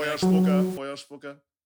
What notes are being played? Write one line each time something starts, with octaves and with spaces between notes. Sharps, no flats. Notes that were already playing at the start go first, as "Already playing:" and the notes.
F#3